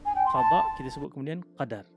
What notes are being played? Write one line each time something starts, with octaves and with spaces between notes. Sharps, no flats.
G#5
G5
C6
A5